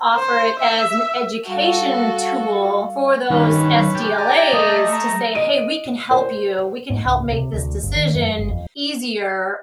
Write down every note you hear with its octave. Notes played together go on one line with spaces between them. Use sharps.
C5
E5
G3 F#4 A4 F5
G2 D#3 C#4 D#4 B4
G4 A5
D5 G#5 A#5
A3 D#5
A#5
D#5 D7 D#7
C5
G#2
C#2
C3
D2
G1
D#3
F#2
G1
F2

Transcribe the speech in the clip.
offer it as an education tool for those SDLAs to say, hey, we can help you. We can help make this decision easier,